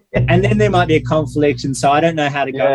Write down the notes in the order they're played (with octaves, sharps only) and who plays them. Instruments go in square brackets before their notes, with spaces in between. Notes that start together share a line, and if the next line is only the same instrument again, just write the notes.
[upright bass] A#1 B2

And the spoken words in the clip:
and then there might be a conflict, and so I don't know how to go yeah.